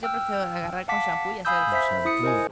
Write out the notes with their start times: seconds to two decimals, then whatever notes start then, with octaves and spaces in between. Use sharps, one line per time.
0.03 G5 E6 F6
0.88 F5 F#5 A5 D6 B6
1.45 F5 G#5 B5 D#6 E6 G6
1.72 C5 E5 B5 B6
2.05 E4 D#6 C#7
2.23 A#4 C5 D#5 G#5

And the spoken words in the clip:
Yo prefiero agarrar con shampoo y hacer... Con shampoo.